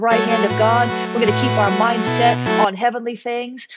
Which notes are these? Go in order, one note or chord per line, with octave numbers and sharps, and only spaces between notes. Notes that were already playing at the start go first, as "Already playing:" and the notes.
F#3 A3 A4 C#5
A4 C#5
A2 F#4 B4
F#3 A3
A2 F#4 B4
F#3 A3
B2 E4 A4
F#3 A3 E4 A4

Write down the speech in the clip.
right hand of God. We're going to keep our mind set on heavenly things.